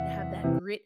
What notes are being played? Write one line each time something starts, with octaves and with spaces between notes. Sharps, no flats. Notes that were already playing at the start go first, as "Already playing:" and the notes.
Already playing: E2 C3 E3 E5 F#5
C3 E3